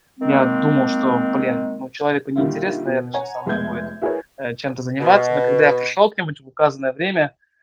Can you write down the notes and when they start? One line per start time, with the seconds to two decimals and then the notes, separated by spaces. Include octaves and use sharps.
0.19 D#3 G#3 A#3 C4
2.36 A#2 D3 D#3 G3 E4 F4
2.87 B2
3.13 C#5 F#5 G#5 A#5
3.46 F1 G#3 B3 E5 G6 G#6
4.02 E4 F#4 G#4 A#4 B4 C#5
5.01 B2